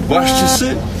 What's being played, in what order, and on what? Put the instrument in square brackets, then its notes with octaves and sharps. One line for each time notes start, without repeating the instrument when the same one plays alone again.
[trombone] C4